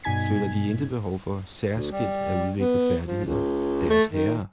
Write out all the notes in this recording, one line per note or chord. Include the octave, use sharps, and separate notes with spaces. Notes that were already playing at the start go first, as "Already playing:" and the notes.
G2 B2 D#4 G#5 G#6 B6
D2
G3
B3
F3
C#2
A3
D#3